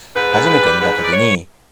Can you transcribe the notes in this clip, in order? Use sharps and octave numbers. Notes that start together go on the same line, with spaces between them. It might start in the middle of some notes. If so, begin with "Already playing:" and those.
G#2 B4
G#2
G#2 B4
G3
G#2 B4
G#2
D5
C#5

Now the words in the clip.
初めて見た時に